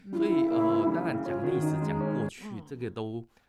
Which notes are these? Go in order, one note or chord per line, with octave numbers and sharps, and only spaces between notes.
G3 E4 F4
C#3
A#3
E3
G3
C#3
C#4 F4
D#3 F#4
D#3 D#4
G#3
C#4